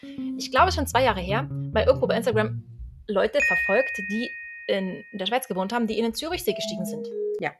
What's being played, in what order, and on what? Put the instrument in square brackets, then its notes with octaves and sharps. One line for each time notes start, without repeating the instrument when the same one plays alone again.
[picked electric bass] C#4
C4
E2
A1
C2
C#3
C#3
E2
C3
F#3
A#2
[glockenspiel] A#6 D#7
[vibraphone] E5
G#3
A#4
G#4